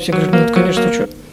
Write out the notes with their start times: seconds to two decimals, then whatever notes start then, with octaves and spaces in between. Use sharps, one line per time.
0.13 F#3
0.33 A#3
0.56 F#3
0.77 A#3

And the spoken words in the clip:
Все говорят, нет, конечно, ты что?